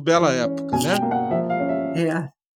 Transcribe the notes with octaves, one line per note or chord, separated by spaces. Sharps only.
E3
C#4
B2 G#5
G5
A#3
F#5
F3 E5
F5
C#4
E5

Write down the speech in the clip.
Bela Época, né? É,